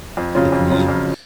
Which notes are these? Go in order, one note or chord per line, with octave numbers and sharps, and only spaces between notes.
F2
C#3 F#3 C#4 F4
F2
C#3 F#3 C#4 F4
F2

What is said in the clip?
etnieën